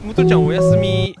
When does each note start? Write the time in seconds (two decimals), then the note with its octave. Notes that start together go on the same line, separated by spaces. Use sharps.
0.18 E3 F#4
0.45 E3
0.58 C#5
0.71 A2